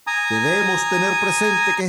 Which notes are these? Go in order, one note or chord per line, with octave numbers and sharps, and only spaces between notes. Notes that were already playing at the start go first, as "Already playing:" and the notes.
G#5 A#5 D#6